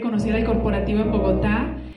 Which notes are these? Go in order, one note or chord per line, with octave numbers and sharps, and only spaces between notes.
B1
B1 D#4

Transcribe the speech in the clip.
conociera el corporativo en Bogotá